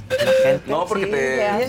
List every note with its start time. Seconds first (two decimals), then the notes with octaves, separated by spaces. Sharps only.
0.11 C5
0.18 D5
0.26 C5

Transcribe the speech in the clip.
Pues la gente No, porque sí, te-.